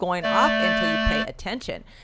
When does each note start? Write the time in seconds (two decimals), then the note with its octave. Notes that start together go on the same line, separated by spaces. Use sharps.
0.23 A3 D5